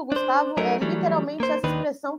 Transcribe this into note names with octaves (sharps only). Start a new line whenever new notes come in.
D4 C5
F#3 A3 C#4 D#4 A#4
E3 F#3 G3 A3
A#3 C5
D#2 D#3 D4 D#4 B4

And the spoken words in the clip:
o Gustavo, é literalmente essa expressão